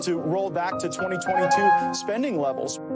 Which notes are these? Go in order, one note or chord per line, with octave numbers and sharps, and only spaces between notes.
F#5
G#5
C#5
G#5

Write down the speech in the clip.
to roll back to 2022 spending levels.